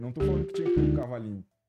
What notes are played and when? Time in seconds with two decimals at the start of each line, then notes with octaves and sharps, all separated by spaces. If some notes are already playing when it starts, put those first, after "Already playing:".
0.20 D2 D3 G#3 G4
0.54 G4
0.66 F4
0.76 D2 D3 G#3 D#4